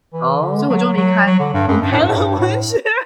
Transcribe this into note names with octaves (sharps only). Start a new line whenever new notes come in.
E3
D3
F#3
F#3
F#3
D3
G2
F#2
G2
A2
G2
A2
G2
A2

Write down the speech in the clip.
哦，所以我就离开了离开了文学。